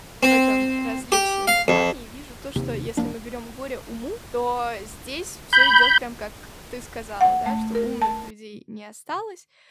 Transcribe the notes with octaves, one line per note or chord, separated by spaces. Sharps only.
C4
G4
F5
F2
D#2 C3
E1 A2 A#3 D4
B5 G6
F#5
A3
A#4
A5